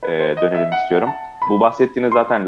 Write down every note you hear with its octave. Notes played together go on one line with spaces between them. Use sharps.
B4
C5
D#5
E5
F#5
A5
B5
C6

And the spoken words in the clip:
e, dönelim istiyorum. Bu bahsettiğiniz zaten